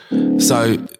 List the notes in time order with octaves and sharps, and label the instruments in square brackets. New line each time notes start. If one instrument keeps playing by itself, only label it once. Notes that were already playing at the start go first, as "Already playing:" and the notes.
[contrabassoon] D1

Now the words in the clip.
So,